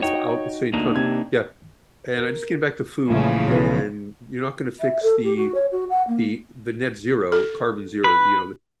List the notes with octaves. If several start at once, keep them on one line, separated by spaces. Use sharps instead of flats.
D#4 F#4 C#5 G5
D2 A#3 D4 D#4
C3 C4 G#6
A#4
A#1 C#3 E3 F3 A3
B1 B4
E5
A4
G4
F#4
C#5
F#4
F#5
A#3
A4
B4